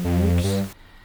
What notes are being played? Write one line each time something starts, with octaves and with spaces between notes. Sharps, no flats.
F2
G2